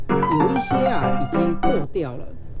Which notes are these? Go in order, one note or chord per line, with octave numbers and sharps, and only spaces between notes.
C#3 F#3 A#3
B5
A#5
C#3 F#3 A#3 A5
G5
B2 G3 C4 F#5
F5
B2 G3 C4
E3 G3 C4
E3 G3 C4 F#5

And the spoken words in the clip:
有一些啊已经破掉了。